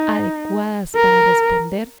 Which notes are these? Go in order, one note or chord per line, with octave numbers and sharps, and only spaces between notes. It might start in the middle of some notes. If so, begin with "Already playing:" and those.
Already playing: D#4
A#4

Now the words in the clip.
adecuadas para responder.